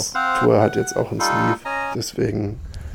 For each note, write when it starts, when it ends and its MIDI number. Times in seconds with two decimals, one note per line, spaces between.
0.15 0.45 60
0.15 0.45 72
0.15 0.45 77
0.15 0.45 78
0.60 1.01 78
1.19 1.54 55
1.19 1.54 63
1.19 1.54 65
1.19 1.54 69
1.65 1.93 61
1.65 1.93 75
1.65 1.93 80
1.65 1.93 82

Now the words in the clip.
Tour hat jetzt auch ein Sleeve, deswegen